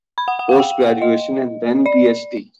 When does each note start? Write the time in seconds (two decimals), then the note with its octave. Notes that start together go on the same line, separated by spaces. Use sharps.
0.18 B5
0.28 F#5
0.39 F#5
0.49 F5
0.60 G5
1.02 D#5
1.86 D5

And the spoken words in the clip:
post graduation and then PhD